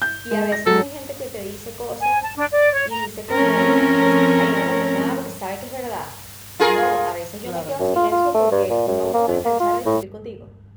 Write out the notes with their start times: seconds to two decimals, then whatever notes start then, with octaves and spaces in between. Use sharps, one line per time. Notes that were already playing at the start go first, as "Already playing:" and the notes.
0.02 G6
0.31 G#3
0.52 A#6
0.66 F#3 G#3 A4
2.01 G#5
2.22 A5
2.36 D4
2.51 D5
2.73 C#5
2.90 A#5
3.31 F3 A3 C4 C#4 A#4
6.60 F4 G#4 A#4
7.79 F#2
7.96 F4
8.12 F4
8.34 A3
8.52 G2
8.70 A#2
8.88 F#2
9.14 A#3
9.28 F2
9.45 A#3
9.60 F4
9.86 A2